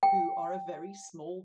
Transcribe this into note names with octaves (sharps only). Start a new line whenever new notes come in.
G5